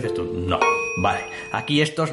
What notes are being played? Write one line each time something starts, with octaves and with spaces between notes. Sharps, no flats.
F4 A4
A#4 C#6 D#7